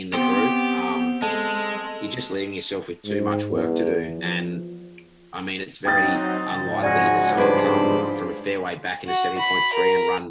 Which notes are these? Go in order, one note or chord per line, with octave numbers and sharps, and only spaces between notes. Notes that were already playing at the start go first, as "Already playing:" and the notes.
B3 C4 G4
G#3 A4
G#2
E2
F3
F#3 C4 D#4 G5 D#6 A6
G#2 C#3 F3
F#4 D5 G#5 A#6
G2 D4 C5 B5 D6
F#4
B5
A#4